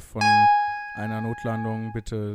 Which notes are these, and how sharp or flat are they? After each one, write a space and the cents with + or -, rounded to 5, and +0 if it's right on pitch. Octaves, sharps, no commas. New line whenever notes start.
G#5 -5